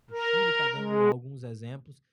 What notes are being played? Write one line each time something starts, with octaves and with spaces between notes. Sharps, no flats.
A#4
G#3